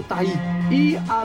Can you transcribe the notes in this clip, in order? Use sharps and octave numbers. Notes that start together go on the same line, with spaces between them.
F3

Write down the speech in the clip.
está aí? E a